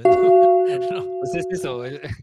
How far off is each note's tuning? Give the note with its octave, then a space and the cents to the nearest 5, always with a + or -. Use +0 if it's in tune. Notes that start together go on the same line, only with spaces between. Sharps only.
F#4 +0 F5 -25